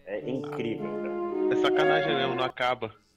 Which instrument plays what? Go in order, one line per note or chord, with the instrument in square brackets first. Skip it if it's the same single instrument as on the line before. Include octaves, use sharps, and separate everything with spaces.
[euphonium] D3
[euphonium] G#3 [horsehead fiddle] F4
[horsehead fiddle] D#4 [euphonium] F#4
[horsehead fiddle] C#5 F5
[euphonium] A#3 [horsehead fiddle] F4 F#4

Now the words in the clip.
É incrível, cara. É sacanagem mesmo, não acaba.